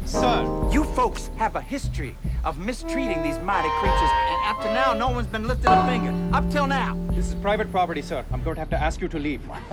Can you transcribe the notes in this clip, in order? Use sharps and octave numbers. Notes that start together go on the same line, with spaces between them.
D#3 G#3 A#3 C4 D#4 G4
E4
A#4 G5 C6
C5 G#5 A#5
C6
C#4 C#5 E5
F3 D4 F#4 G4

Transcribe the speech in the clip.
Sir, you folks have a history of mistreating these mighty creatures, and up to now, no one's been lifting a finger. Up till now. This is private property, sir. I'm going to have to ask you to leave.